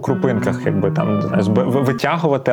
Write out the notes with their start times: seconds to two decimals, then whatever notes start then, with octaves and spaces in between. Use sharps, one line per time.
0.07 F#3
0.36 B2
0.64 D#3
1.00 D5
1.28 F#3
1.72 A#3